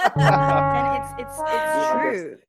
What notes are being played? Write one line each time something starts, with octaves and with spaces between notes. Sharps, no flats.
F#1 D3 C#4
D#4